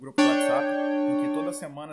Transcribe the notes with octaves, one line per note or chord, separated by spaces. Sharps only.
D4 C#5 G5